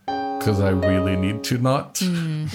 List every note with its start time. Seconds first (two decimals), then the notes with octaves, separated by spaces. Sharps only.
0.08 C#3 G5
0.82 D#5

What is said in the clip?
because i really need to not. Mm.